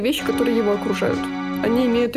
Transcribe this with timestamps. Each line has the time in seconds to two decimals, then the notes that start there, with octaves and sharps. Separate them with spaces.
0.18 F#3 C#4 F#5 D6 B6